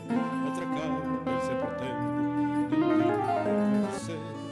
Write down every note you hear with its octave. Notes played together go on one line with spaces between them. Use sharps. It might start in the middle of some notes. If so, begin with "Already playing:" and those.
A#3
C4
C4
D4
D#4
F4
D#4
F4
G#4
G4
F4
D#4
G#3
G3